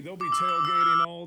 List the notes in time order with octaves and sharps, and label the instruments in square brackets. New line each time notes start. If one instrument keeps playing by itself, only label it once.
[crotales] D6
E6
D6
E6
E6
F6